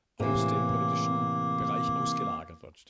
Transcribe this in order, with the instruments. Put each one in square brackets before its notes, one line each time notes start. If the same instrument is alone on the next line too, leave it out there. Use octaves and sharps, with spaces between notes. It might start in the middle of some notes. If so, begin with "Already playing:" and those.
[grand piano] A2 [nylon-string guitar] C3 E3 [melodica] A#3